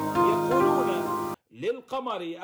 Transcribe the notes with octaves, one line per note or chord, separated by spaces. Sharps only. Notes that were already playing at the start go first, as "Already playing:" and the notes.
Already playing: G#1 G#2 D#3 D#4
F4
F4
G4
F4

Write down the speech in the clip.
يقولون للقمر